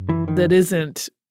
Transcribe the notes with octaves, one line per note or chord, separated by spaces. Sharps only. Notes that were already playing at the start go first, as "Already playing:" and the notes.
Already playing: F#2
E3
D#3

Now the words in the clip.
that isn't